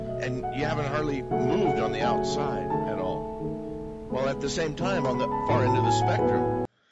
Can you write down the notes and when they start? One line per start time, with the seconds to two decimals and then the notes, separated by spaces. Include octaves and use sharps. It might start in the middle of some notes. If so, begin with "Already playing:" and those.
Already playing: B2 F#3 A3 E5
0.09 D#5
0.43 F#5
0.61 B2 F#3 A3 G#5
1.31 C#3 F#3 A3 F#5
1.65 F#5
2.00 C#3 F#3 A3 G#5
2.70 D#3 A3 A5
3.40 D#3 A3
4.09 C#3 G#3 B3
4.79 C#3 G#3 B3
4.96 B5
5.14 B5
5.32 A5
5.49 A2 F#3 B3 A5
5.67 A5
5.84 G#5
6.01 F#5
6.19 A2 F#3 B3 B4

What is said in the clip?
and you haven't hardly moved on the outside at all. While at the same time on the far end of the spectrum,